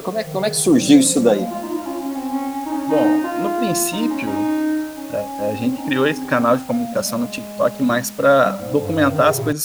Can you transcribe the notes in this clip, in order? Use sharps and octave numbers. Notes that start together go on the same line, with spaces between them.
F3
D#3
C#3
D#3
F3
G3
F3
F3
G3
G#3
A#3
F4
D#4
F4
C#4
C#4
C4
C#4
C#4
D#4
C#4
D#4
F4
D#4
C#4
D#4
C#4
C4
C#4
D#4
C#4
C4
A#3
G3
G#3
G3
G#2
G2
D#3
C#3
C3
A#2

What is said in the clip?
Como é, como é que surgiu isso daí? Bom, no princípio, é, a gente criou esse canal de comunicação no TikTok mais para documentar as coisas